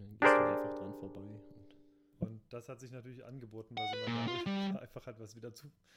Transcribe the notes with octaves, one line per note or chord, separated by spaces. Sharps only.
D4 G4 G#4 A#4 C5 D5
F#5
B4
A#2
F4
G3